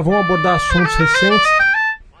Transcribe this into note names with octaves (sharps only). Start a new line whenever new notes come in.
D5
C5
G4
A4
A#4
C5
D5
D#5
G5
A5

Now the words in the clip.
vão abordar assuntos recentes.